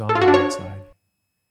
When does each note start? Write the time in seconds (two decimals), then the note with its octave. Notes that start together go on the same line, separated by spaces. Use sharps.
0.09 A4
0.15 F4
0.22 F#4
0.28 D4
0.34 C#5